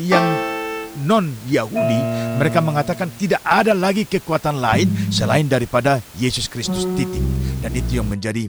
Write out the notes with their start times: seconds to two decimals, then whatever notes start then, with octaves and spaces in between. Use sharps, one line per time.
0.12 A3 E4 G4 A4 C5
1.76 A#2 E5 D#7
4.72 G#2 F3 G3 G#3
6.63 F#3
7.13 C2
7.59 A#1